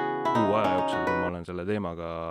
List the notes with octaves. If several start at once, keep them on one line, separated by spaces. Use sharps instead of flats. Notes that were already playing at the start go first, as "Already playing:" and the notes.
Already playing: C#3 E3 B3 F#4 G#4
E4
D#4
C#4
D#4
F#4
B4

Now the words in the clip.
kuu aja jooksul, kui ma olen selle teemaga